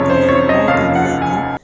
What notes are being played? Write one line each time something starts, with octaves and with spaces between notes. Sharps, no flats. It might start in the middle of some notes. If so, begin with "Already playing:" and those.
Already playing: F1 F2 C#3 F3 C#5
C5
C#5
D#5
F1 D#2 C#3 F3 F5
F#5
G#5